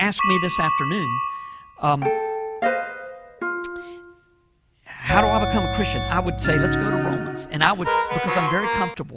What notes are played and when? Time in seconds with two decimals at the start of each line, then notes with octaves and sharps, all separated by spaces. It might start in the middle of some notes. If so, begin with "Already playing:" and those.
0.19 C#6 D6 B6 D#7 E7 F#7
2.02 A4 G5
2.62 B4 C5 D#5 F5
3.41 F4
5.09 A#1 G#2 E3 C#5 F#5 C#6 F#6 A6
6.44 C#3 D#4 F#4 F6 A6
7.85 G#3 A#4 B4
8.09 B3 B4
8.27 F3 F#3 B3
8.47 C6
8.62 A#3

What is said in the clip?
ask me this afternoon, um, how do I become a Christian? I would say, let's go to Romans. And I would, because I'm very comfortable